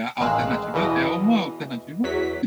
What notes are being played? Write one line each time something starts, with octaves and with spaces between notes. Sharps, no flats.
A1 D#3 G#3 F5 E6 F#6
E2 B2 E3 D#5
E2 F#3 B6